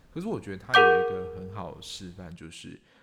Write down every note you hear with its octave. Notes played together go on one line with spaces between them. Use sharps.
G#4 A#4 F#5 D6 G6